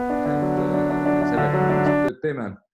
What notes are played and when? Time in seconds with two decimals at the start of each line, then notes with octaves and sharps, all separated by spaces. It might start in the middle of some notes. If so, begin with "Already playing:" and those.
Already playing: B3
0.10 D4
0.25 D3
0.42 F#3
0.57 F#3
0.74 D4
0.90 D4
1.06 D4
1.22 D4
1.37 D3
1.53 F#3
1.69 D4
1.86 D4